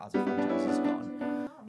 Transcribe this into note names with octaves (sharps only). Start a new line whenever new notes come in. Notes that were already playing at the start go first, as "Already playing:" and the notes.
G3 B3
G3 B3
B3 D4
C#4 E4
B3 D4
B3 D4
B3 D4